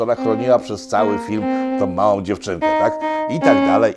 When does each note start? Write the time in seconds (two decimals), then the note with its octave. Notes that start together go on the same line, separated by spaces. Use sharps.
0.18 C4
0.98 A#3
1.39 C4
2.62 D#4
3.02 D#4
3.42 C#4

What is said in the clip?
ona chroniła przez cały film tą małą dziewczynkę, tak? I tak dalej,